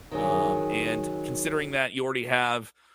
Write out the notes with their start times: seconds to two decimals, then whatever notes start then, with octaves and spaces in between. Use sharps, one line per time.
0.11 D#3 F#3 G#4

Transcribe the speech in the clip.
Um, and considering that you already have,